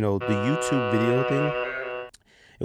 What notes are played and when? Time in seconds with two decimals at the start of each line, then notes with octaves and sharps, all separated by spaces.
0.21 B2
1.64 C3
1.82 B2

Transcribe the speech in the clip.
know, the YouTube video thing, it